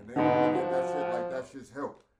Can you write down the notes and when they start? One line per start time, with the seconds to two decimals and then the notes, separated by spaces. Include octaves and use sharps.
0.16 G#2 B2 D3
0.55 F3 F#4